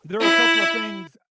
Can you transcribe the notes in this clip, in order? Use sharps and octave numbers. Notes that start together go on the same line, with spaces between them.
E4